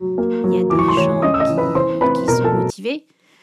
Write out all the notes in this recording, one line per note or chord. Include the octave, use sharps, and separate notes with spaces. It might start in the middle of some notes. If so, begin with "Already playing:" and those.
Already playing: F#3
A#3
F#3
E3 D6
C#6
C6
E3 C#5 C#6
C#4 D#5 D#6
E6
D#5 D#6
E3
B4 B5
E3 C5 C6
C4 B4 B5
B2 A#4 A#5
A4 A5
F#3